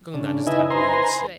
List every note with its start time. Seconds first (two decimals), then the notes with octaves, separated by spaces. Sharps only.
0.14 C#3 D4
0.47 D#4 E4 B4 D#5 E5 G#5
0.70 B4 C5 G#5 A#5 C6